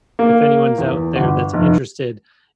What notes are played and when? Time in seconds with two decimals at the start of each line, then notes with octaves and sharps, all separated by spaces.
0.19 A#3
0.78 E2
1.16 G1
1.53 F1